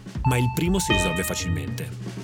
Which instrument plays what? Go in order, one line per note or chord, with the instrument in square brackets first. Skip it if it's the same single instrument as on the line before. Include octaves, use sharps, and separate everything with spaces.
[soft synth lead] A5
[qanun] D#5
[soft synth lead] F#2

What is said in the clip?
ma il primo si risolve facilmente.